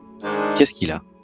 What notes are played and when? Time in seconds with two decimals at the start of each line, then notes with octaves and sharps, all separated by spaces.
0.21 G#2 D#3 G#3 D4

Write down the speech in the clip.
Qu'est-ce qu'il a?